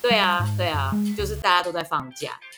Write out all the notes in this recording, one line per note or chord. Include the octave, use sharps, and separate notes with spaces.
G3
G#2
F#2
G#3
C#2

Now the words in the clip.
对啊，对啊，就是大家都在放假。